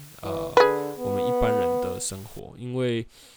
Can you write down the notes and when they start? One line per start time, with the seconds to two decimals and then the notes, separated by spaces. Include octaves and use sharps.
0.24 E3
0.57 D3 G#4 B4
0.99 B3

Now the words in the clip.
呃我们一般人的生活，因为